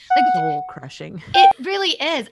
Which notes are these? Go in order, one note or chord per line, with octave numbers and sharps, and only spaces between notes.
F#5
G5